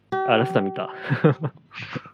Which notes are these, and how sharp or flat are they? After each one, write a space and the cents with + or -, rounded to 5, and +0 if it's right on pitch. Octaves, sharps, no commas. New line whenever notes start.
G4 -40